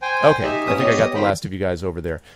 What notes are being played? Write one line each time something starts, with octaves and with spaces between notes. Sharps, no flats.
C5 G5 G#5
D#4 G4 E5 G#5
B3 C#4 E4 D#6
A3 B3 G4 C#5 D#5 D#6
D#3 F4 C5 G5 B5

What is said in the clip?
Okay, I think I got the last of you guys over there.